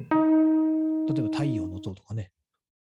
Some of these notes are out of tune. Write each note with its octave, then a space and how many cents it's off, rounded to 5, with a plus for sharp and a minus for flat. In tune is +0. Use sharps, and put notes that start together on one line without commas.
D#4 +20